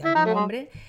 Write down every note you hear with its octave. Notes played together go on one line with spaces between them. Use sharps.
E4
D#4
A3
G#3